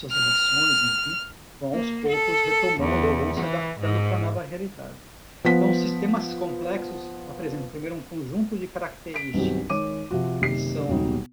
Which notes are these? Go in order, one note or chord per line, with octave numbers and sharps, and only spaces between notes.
F6
A#3
A4
E2
E3
G#2
F3 B3 B6
B6 D7
B1 G2 D#3 F#3 C4 G4
D#3 G#3 C#5 D6 D#7
C3 F3 F#4
F#1 C3 D#3 G4 C7
D#1 B1 F#3 G3 D#4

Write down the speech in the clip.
suas relações, enfim, vão aos poucos retomando ou vão se adaptando para a nova realidade. Então, sistemas complexos apresentam primeiro um conjunto de características que são,